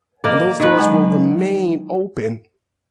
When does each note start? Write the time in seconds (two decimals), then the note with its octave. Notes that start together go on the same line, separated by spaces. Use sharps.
0.24 E3 A#3 D5
0.60 D#3 B4
0.78 F#3 G#3 G#5